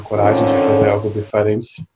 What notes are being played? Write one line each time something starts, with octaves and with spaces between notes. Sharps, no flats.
F2 D3 D#3 F3 C#4